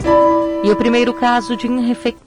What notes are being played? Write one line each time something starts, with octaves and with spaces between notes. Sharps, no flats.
E4 D5 B5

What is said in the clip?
E o primeiro caso de,